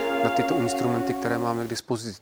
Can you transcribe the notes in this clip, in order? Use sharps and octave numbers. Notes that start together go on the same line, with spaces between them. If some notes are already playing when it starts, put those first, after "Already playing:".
Already playing: A#3 C#4 F4 G#4 F5
C#4 F#4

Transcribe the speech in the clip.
nad tyto instrumenty, které máme k dispozici.